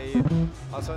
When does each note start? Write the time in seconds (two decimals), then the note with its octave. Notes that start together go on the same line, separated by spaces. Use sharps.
0.15 B3
0.20 C#3
0.25 D3
0.30 E3